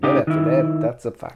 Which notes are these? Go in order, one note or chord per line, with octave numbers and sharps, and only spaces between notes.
C#3 D#4 G4
D#3 E4